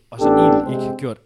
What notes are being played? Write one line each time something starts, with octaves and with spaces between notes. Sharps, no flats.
A1 B3 D4 G4 A4
C3 G#3 C4